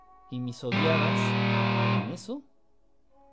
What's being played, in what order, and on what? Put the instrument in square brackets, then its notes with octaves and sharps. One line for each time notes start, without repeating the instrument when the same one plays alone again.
[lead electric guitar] A#2 G3